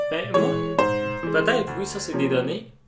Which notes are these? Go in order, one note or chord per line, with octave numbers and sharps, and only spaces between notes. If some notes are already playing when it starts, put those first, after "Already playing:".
Already playing: D5
E3 G#3 C#5
G#2 C5
E3 G#3
D2
C3 F3 A#3 C#4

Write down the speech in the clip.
Ben, moi, peut-être, oui, ça c'est des données,